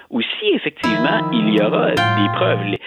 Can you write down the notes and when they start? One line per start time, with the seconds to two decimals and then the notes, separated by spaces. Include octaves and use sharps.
0.83 D#3 F3 E4
1.97 A2 F4 G5
2.34 A#2 F3